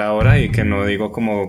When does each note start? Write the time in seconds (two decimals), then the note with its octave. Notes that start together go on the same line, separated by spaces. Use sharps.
0.21 A2
0.30 F#3
0.39 G#3
0.49 A2
0.58 F2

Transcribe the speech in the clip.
ahora y que no digo como